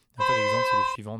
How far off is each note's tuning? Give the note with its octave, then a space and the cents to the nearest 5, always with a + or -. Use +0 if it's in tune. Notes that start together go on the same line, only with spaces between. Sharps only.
C5 +0 B5 +35